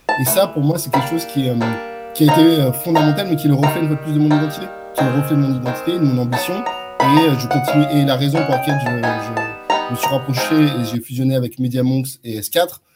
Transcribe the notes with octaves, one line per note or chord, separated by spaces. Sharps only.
A5
E3 A3
G3 A#3 D4 B5
G3 A#3 D4
F#3 A#3 D#4 A#5
F#3 A#3 D#4 A#5
D#3 G3 A#3 A#5
D#3 G3 A#3
D#3 G#3 C4
D#3 G#3 C4
F#3 B3 D#4 A5
A#5
F#3 B3 D#4 B5
A#5
F#5
G#3 C#4 F5
G#3 C#4 F#5
G5
G#5
A5
G3 B3 D#4 G#5
A5
G3 B3 D#4 A#5
A#5
F3 G#3 C4 D#4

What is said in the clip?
Et ça, pour moi, c'est quelque chose qui, euh, qui a été euh, fondamental, mais qui est le reflet une fois de plus de mon identité qui est le reflet de mon identité, de mon ambition. Et euh, je continue. Et la raison pour laquelle je, me suis rapproché et j'ai fusionné avec MediaMonks et S4,